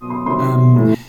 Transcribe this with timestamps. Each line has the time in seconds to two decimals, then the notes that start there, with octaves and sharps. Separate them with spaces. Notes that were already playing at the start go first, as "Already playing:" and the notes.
Already playing: B2 F#3 C6 D#6
0.10 C6
0.26 C3 D#3 F#3 C6
0.76 A2 E3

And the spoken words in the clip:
ähm,